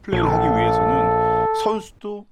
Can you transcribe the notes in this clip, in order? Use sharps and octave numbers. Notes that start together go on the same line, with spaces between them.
A#1 A4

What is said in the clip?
플레이를 하기 위해서는 선수도